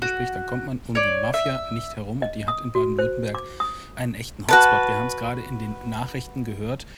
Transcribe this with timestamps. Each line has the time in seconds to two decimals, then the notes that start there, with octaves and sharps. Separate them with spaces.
0.02 F#4
0.95 C#5 D5
1.34 E5
2.22 D#5
2.48 D#6
2.75 F#4
2.99 C5
3.35 D6
3.60 D#6
4.49 F#4 B4 A5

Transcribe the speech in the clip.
bespricht, dann kommt man um die Mafia nicht herum. Und die hat in Baden-Württemberg einen echten Hotspot. Wir haben es gerade in den Nachrichten gehört.